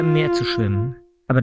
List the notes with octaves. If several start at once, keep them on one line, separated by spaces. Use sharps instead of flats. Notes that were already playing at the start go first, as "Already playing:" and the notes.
Already playing: F4